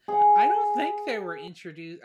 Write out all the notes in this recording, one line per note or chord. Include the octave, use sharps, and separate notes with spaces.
G#4 F#5